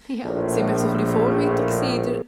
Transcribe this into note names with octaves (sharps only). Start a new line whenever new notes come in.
A#1 A2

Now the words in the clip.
Ja. Sind wir so ein bisschen Vorreiter in, der,